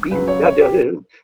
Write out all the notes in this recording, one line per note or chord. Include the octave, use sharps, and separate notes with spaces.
C#2 C#3 F#3 B4
C#5
C#5
G4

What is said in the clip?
bildad. Jag,